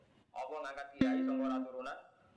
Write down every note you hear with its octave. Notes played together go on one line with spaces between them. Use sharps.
C4